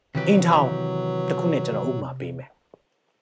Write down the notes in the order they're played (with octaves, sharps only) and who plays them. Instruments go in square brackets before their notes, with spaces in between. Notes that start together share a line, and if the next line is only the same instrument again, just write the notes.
[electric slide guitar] C3 G4 [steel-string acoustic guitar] D#3 E3 B4 [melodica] F#3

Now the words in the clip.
အိမ်ထောင်တစ်ခုနဲ့ကျွန်တော်ဥပမာပေးမယ်